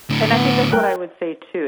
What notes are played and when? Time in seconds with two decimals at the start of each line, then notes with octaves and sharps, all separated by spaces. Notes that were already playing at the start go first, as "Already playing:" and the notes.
0.10 A2 D3
0.32 B3
0.72 A#4 G5 F#6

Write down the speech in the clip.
And I think that's what I would say too.